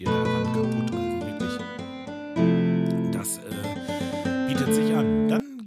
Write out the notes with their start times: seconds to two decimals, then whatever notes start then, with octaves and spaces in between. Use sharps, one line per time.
0.06 B2 A3 B4
0.25 B4
0.45 A4
0.55 A4
0.63 G4
0.92 F4
1.21 D4
1.40 B3
1.59 B3
1.79 C4
2.07 D4
2.36 C3 F3 A3 E4
3.51 C4
3.64 D4
3.76 C4
3.88 D4
4.00 C4
4.12 D4
4.25 C4
4.55 B3
4.66 D3 A3 C4